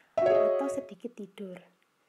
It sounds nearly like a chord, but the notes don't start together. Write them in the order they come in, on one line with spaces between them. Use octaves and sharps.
E5 F#4 C#5 G#4 D#5